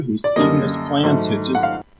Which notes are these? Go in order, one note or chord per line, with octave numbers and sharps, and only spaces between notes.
D5
F#2 D3 G3 A#3 D#5
G#2 D#3 F#3 A3
F#5
F5